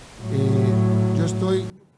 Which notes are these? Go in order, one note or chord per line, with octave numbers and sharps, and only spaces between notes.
A2 F#3